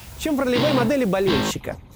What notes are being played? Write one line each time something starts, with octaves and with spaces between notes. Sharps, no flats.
C3 D#3 G#3 C4 D#4
D#3 G#3 C4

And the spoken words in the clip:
чем в ролевой модели болельщика,